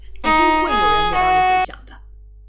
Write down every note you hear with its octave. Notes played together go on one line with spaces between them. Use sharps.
D#4
G#4
F#4